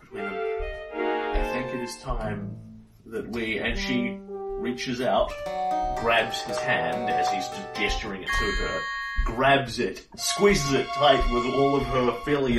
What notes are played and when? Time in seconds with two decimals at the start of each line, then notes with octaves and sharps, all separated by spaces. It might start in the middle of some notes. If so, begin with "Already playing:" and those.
0.13 G4 A4 F5
0.60 D#5
0.93 A#3 D#4 F#4 G#4 A#4 F5
1.39 C5 A5
2.20 A1
3.73 G3
4.29 G4
5.30 D5
5.46 F#3
5.71 D#4
5.96 G4
6.18 A4
6.49 B2
6.92 F#3
7.10 G4
7.52 A4
7.75 C4
8.27 C#6 G#6 A#6 C7 G7
10.19 F5 C#6